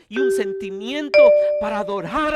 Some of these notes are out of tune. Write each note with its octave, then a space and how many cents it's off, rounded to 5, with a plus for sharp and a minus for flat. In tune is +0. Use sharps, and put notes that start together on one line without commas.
G4 -15
D5 +15